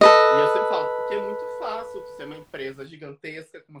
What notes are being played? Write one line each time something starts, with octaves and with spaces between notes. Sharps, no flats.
A4 B4 D#5